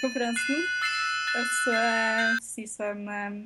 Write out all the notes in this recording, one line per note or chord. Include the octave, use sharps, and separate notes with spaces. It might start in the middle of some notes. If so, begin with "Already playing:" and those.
Already playing: A6 D#7 F#7
F#6 C7 E7
E6 A6 C7 E7
F#6 A6 E7
F#6 A6 C7
G6 C7 F#7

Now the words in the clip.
konferansen, og så si sånn